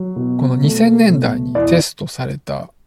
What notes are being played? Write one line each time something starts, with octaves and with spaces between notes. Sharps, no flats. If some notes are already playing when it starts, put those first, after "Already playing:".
Already playing: F#3
B2
A3
B2
E2 D5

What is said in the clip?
この2000年代にテストされた